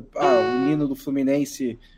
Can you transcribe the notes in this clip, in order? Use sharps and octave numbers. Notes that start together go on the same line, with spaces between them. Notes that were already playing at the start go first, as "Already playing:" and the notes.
F#4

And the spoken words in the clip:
ah, o Nino do Fluminense,